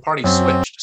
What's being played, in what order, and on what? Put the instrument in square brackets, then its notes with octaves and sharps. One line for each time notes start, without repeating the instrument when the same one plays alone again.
[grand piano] F#2 [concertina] C4